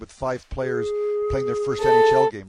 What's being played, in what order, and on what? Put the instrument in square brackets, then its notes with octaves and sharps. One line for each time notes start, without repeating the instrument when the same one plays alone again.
[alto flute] G#4
[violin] A4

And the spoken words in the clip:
with five players playing their first NHL game.